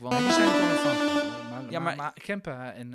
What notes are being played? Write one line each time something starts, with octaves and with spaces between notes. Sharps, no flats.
B3
E4
D4